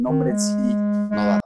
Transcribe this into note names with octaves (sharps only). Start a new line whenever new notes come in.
D#3
G#3
G#3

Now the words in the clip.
nombre en sí no da